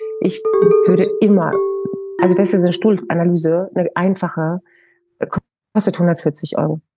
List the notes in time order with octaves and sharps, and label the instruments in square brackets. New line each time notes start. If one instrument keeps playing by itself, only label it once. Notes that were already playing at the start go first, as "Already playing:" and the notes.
Already playing: [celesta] A4
A4
G4
G#4
A4
G4
F4
F#4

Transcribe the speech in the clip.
Ich würde immer, also das ist eine Stuhlanalyse, eine einfache, kostet 140 Euro.